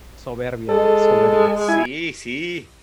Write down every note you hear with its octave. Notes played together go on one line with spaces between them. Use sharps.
G#3 A4
E4 G#5